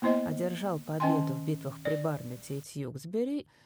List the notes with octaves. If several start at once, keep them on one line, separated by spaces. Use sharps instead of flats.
A#3 B3 E4 C5 D#5
D#3 C#4 D#5 G5 G#5 C6
D5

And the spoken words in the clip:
одержал победу в битвах при Барнете и Тьюксбери,